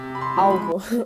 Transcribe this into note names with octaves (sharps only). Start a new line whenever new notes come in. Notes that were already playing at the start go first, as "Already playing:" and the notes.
Already playing: C3
B5
C6
F3 G#3
B5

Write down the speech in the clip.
algo,